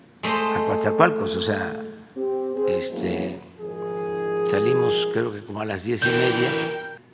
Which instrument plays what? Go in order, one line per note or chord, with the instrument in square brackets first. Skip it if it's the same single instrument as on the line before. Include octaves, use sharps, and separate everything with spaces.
[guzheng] G#3 A3 C5 D#5
[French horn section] C4 G4
C4 G#4 C5
E3 F#3 G#3 A#3 B3 C#4
[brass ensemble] G#1 F3 D#4 G#4
[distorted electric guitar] D3 E3 [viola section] A#4 G5 [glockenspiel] G6